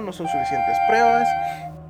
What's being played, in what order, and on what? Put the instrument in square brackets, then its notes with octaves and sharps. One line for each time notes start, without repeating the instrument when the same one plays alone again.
[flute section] F5 [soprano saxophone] G5